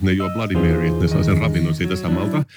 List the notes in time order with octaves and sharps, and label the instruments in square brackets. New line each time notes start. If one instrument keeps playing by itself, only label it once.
[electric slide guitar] D#5 [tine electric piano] E6
[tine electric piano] E2 E3 G#4 [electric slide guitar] D#4 F4 C5
[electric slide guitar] D#3 D#5
F#3
[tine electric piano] F#3 [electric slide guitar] D4 E4